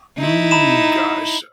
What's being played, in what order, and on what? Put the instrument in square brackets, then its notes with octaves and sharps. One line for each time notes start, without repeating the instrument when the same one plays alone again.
[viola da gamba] D#4 E4
[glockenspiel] A#5 B5 E7